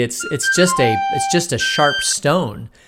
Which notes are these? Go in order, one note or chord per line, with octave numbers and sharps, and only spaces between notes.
F6
G6
F6
C6
G5
G6